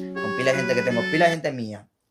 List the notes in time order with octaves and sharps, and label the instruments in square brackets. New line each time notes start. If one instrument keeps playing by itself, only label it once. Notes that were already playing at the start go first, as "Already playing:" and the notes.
Already playing: [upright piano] F#3 C#4
[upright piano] G4 [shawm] C#5
[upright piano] F#3 [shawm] B4
[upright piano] F#3 [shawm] A4